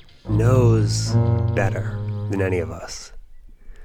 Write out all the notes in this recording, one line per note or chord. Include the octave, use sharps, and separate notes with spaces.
A1
F#2 A#2
G#2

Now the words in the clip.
knows better than any of us.